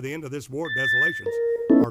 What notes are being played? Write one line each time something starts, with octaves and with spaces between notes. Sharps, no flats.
A6
A#4
B3 C#4 D#4 E4 A4